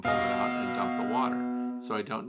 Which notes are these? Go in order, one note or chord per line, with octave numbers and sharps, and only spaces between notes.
B3 F#4 D#5 F5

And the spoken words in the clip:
pull that out and dump the water. So I don't